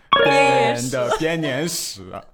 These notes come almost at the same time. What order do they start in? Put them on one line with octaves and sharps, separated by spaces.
C#6 C#5 A#4 D5 G#5